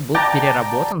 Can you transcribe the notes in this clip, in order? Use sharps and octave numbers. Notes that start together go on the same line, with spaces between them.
D5 G5 A5 A#5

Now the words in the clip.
был переработан